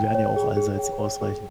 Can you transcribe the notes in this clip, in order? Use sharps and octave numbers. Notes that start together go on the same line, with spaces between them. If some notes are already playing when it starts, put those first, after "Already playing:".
Already playing: G5
C#5
G#4
G#4
G5
C#5
G#4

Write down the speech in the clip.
werden ja auch allseits ausreichend